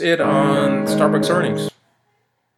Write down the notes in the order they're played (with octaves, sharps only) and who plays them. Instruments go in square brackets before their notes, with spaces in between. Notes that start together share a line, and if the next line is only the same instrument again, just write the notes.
[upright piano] D#3 G#3 C#4
D#3 G#3 C#4
D#3 G#3 C#4
D#3 G#3 C#4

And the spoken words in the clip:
it on Starbucks earnings.